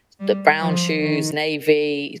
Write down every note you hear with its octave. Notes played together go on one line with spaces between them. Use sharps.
G3
F3
D#3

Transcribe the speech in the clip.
the brown shoes, navy.